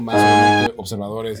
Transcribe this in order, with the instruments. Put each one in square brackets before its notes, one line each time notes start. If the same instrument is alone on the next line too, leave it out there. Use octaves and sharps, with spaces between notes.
[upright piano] G#2 [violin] G#5